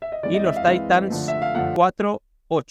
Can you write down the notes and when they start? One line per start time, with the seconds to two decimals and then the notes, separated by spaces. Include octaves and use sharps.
0.02 E5
0.12 D#5
0.23 E3 G#3 C4 D5
0.34 D#5
0.45 E5
0.56 F5
0.67 E3 G#3 C4
1.10 D3 F3 A3
1.28 E5
1.42 F5
1.55 D3 F3 A3 F#5